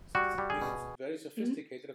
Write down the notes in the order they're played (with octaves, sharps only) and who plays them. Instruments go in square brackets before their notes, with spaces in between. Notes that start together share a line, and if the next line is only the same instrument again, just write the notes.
[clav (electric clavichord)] G3 F#4
G3
G#4
B2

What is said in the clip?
Das klingt jetzt very sophisticated, mhm.